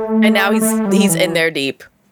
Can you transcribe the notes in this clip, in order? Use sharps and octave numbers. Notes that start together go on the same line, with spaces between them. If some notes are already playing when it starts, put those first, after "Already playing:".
Already playing: A3
A3
G3
E3